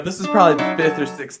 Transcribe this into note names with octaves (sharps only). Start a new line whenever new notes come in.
D4
F#3 C#4 D#4 E4
F#3 A4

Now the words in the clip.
this is probably the fifth or sixth